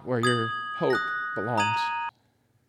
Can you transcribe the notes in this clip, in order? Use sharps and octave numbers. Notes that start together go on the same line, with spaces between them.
D#6 G#6 F#7
D#6 F#6 A#6
A#5 D#6 G#6 D#7 F#7